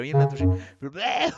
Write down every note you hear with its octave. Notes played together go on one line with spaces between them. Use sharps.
C#3
F#2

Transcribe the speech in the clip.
había una tosiendo,